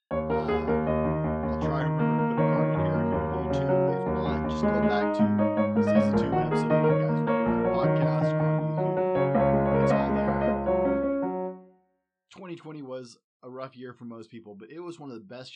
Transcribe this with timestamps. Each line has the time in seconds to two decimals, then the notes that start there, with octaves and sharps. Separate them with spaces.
0.11 D#2 C#5
0.29 D#2 A#4
0.48 D#2 G#4
0.67 D#2 A#4
0.87 D#2 D#5
1.05 D#3
1.24 D#2
1.43 D#2
1.62 D#3
1.81 D#3
1.99 A#3
2.18 A#3
2.37 D#3 C#5
2.56 D#3
2.75 F#2
2.94 A#3
3.12 D#2
3.31 F#3
3.50 C#3
3.69 F#3
3.88 F#3 A#4
4.06 D#2
4.25 D#2
4.44 D#2
4.63 G#3
4.82 G#3
5.00 D#4
5.19 G#2
5.38 D#4 C#5
5.57 G#2 C#5
5.75 G#2 A#4
5.87 D#5
5.95 G#2 C#5
6.13 A#1 A#4
6.32 D#3 F#4
6.51 A#3 G#4
6.70 D#3 D#5
6.84 A#4
6.89 D#3 C#5
7.08 A#3
7.27 A#3 C#5
7.46 A#1
7.58 A#4
7.64 F#3 C#5
7.83 D#3
8.02 D#3
8.21 D#3
8.40 D#3
8.59 D#3
8.77 F#3
8.97 F#3
9.15 C#3 C#5
9.35 C#2
9.40 C#5
9.53 G#3
9.65 C#5
9.71 C#3 A#4
9.82 C#5
9.90 C#2 D#5
10.09 G#3
10.15 D#5
10.28 C#2
10.41 D#5
10.47 C#2
10.66 F#3 C#5
10.85 C#4
11.03 C#4
11.22 F#3